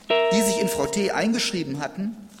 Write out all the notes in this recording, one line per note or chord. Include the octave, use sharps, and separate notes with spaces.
A#4 E5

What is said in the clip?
die sich in Frau T. eingeschrieben hatten,